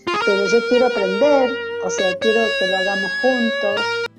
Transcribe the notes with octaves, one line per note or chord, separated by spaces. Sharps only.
F4
G#4
A#4
C#5
C#5
A#4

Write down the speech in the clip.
pero yo quiero aprender, o sea, quiero que lo hagamos juntos,